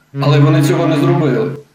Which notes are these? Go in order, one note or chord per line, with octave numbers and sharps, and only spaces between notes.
C#3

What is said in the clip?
але вони цього не зробили.